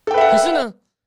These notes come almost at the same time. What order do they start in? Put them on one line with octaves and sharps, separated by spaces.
A4 G5 B4 E5 F#5